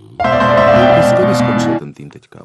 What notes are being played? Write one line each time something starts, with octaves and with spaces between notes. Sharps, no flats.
F5
B2 C5 E5
D5
B2 C5
D5
B2 C5 E5
D5 F5
B2
E5 G5
B2 D5 F5
B2
B2
B2
E3